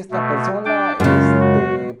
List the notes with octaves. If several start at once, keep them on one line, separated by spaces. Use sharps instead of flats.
B2 A3
D4 G5 D6
F#2 C#3 G#3 F4
F#4